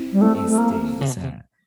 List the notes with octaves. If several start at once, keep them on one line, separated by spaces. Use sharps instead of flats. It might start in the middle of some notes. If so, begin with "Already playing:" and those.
Already playing: C4 E4
G3
A3 C4 E4
A3
A#3